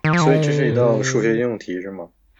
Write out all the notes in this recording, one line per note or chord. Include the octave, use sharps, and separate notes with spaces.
D#3
F3
D#3
D3
A#2
C3
D3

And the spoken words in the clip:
所以这是一道数学应用题是吗？